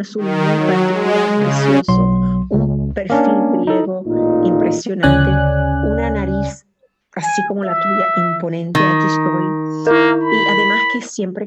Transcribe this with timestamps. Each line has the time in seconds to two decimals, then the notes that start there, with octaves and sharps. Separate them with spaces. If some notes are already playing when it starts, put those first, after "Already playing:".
0.18 D#3
0.56 F#3
0.91 G#3
1.36 C#3
1.88 B1 F#3 C6
2.53 C#2
3.10 A#3 C#4 D4
3.67 D#4 E4 A4
4.05 A1 A#2 D#4
5.03 D2 C#3 C#4 D5 G#5 F#6
7.22 G#5
7.64 E5
8.75 D#3
9.87 A#3 E4 A#4
10.21 B5